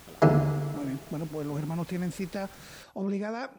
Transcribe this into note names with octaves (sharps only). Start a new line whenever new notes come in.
D#2 D3 G#3